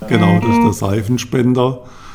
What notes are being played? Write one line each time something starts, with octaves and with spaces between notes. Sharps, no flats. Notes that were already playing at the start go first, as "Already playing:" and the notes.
F3
A#3